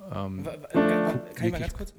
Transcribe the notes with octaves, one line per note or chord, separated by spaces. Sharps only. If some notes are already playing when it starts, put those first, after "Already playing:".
F3 A3 D4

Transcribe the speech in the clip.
Ähm, kann ich mal ganz kurz?